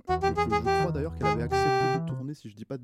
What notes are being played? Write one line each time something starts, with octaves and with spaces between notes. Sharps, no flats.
E2 F#4
E2 G4
E2 G#4
E2 G#4
E2 G4
D#3
E2
E2
D#3 G#4
E2
C3 G4
C3
C3
E3
C3